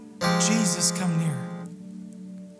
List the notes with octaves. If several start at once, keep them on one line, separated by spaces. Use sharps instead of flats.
F3 G#3 G4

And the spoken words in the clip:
Jesus come near.